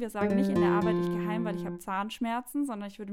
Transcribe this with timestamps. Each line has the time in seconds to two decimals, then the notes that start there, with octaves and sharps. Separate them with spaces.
0.21 G#3
0.30 G3
0.55 F3
0.81 F3